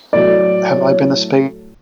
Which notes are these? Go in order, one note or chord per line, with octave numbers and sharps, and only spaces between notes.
A2 F#3 A3 D5
C#5